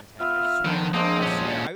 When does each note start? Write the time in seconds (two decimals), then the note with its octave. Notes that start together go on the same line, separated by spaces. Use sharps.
0.20 B3 F4 E5 F6
0.65 D3 D#3 F3 B3
0.94 E2 G#3 A#3 C4 D4 C5 D#6
1.22 A#2 C#4 F#5